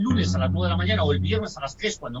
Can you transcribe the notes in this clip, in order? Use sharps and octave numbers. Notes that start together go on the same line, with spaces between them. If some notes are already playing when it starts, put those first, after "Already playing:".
F#2 F3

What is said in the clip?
lunes a las 9 de la mañana o el viernes a las 3 cuando